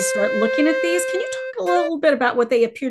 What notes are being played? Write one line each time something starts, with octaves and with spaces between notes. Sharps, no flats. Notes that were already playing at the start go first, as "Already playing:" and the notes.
Already playing: C5
C5
D5